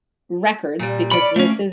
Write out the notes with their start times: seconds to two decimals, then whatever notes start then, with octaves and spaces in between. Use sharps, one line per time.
0.80 A#2 G3
1.11 C#4 D5 B5
1.36 A3 A#3 C#4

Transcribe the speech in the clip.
records because this is